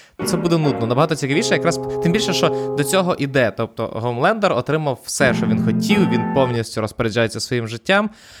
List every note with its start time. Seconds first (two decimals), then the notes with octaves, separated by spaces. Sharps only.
0.19 G3 G#3 A#3 C#4 D4 F#4
0.63 C#4 D4 F#4 A#4 C#5 F5
1.31 C3 G#4
5.21 B2 F3 G#3 A3 G4 A4
5.90 F2 F3 B3 G4 A4